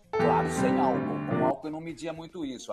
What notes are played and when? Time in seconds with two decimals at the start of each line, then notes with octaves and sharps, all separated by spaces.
0.13 A4
0.19 E2 G4
0.56 C3 G3 C4
0.94 D2
1.31 C3 F3 A#3 D4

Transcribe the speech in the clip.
Claro, sem álcool. Com álcool eu não media muito isso.